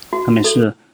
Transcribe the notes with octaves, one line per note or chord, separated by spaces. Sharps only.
F#4
A4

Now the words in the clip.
他们是